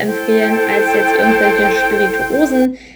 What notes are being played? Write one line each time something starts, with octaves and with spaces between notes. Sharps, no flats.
E4 A4 C5 G5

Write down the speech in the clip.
empfehlen als jetzt irgendwelche Spirituosen.